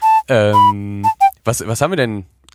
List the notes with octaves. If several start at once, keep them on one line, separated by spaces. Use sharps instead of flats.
A5
B5
A5
G5